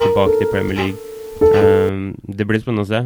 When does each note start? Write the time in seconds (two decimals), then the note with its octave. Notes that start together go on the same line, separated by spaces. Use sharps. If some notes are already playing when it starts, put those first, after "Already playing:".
Already playing: A#4
0.26 A4
1.41 A4
1.61 A4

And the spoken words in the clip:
tilbake til Premier League. Uh, det blir spennende å se.